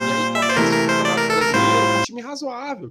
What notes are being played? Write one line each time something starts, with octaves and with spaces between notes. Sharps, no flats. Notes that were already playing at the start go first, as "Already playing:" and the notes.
Already playing: A#2 G3 C4 C5
E5
D5
C5
C3 E3 A3 A#4
A#4
C5
D5
A#4
A4
A#4
A2 G3 C4 F4 C5